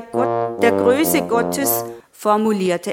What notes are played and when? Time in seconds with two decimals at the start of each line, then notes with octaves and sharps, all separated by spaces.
0.14 A#2
0.58 G2
1.02 F2
1.33 F2
1.62 A#2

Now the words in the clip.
Gott, der Größe Gottes formulierte